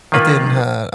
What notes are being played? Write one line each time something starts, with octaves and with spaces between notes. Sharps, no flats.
D#3 A#3 F4 B4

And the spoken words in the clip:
Att det är den här...